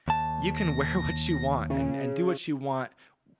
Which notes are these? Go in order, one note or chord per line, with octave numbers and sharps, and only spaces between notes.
D#2 A5
A#6
C#3